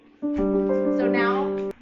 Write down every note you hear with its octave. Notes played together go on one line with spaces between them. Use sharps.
D4
G3
G4
C5
D4
G3
G3